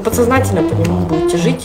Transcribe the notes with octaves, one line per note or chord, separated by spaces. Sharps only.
F2
G2
E4
G#2
F#2
F4
E3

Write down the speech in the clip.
подсознательно по нему будете жить,